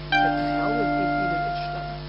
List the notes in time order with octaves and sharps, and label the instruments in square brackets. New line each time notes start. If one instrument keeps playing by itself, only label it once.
[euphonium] D4 [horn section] F5 [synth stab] G5 G6